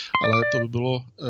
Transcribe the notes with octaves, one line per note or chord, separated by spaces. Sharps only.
C6
D5
D6
D5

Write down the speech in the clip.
ale to by bylo